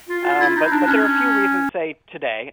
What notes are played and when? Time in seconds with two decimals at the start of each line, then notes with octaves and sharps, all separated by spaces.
0.09 F4
0.25 F4
0.40 E4
0.56 D#4
0.72 D4
0.87 C#4